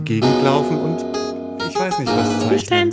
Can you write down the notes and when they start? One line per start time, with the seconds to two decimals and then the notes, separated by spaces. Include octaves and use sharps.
0.22 F#2 F3 G#3 B3 D#4
1.14 G#4
1.60 A#4
1.75 G#4
1.91 G#4
2.06 A#1 G#2 F3 A#3 A#4
2.18 B4
2.30 B4
2.41 C#5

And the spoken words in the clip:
Gegend laufen und ich weiß nicht, was Wie stellen zeichnen.